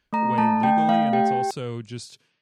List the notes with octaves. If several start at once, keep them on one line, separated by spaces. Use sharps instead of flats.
A3 A#5
A3 A5
A3 G5
A3 F5
G4 G5